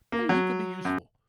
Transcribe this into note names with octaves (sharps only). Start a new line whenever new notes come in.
A#3
F#3
F#2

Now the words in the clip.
hey, he could be useful